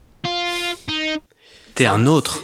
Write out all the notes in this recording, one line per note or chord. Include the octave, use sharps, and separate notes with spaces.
F4
D#4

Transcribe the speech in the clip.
T'es un autre.